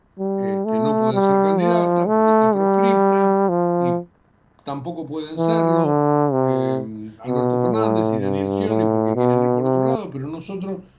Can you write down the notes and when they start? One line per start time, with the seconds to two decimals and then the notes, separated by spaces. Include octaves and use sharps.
0.19 G3
0.65 A3
1.13 G3
1.60 F3
2.07 A3
2.54 G3
3.49 F3
5.38 E3
5.85 D3
6.32 C3
7.27 B2
7.74 A2
8.21 G2
8.68 A2
9.16 B2
9.62 C3